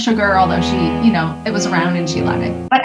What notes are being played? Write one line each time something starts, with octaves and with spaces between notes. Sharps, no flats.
E2 G#3 B3
F3 F#3 C4
F2 A#2 F#3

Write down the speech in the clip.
sugar, although she, you know, it was around and she allowed it. But